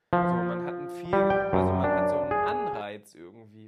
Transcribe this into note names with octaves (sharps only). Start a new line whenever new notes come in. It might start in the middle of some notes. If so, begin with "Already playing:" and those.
F3
G3
G5
F#2
D4
G#4